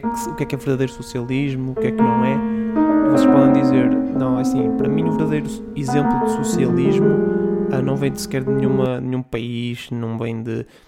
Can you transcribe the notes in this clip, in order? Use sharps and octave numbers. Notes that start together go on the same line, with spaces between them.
A#3
A3
A#3
D#4
D4
C#4
C4
B3
C4
C4
C4
B3
A3
G#3
A#3
B3
A#3
A3
F3
F3
G3
G#3
G#3
G3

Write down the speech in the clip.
que, o que, é, que é verdadeiro socialismo, o que é que não é. E vocês podem dizer, não, é assim, para mim o verdadeiro exemplo de socialismo ah, não vem de sequer de nenhuma, nenhum país, não vem de,